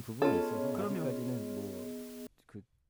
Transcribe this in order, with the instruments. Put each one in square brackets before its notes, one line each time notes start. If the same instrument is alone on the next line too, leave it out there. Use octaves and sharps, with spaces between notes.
[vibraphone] B3 G#4 D#5 [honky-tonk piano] C#4 F4 [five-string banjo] A4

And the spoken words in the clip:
부분이 있어서 그럼요. 아직까지는 뭐그